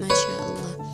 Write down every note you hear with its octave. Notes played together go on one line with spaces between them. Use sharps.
B4 C#5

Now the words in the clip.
Masya Allah,